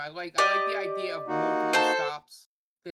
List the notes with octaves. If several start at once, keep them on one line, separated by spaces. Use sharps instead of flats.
G4 D5 D#5
A#3 D#4 F#4
A4 C5